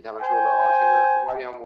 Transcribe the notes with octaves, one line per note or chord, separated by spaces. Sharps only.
C5 G5 G#5